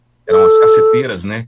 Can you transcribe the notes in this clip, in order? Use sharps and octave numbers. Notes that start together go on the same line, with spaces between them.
A4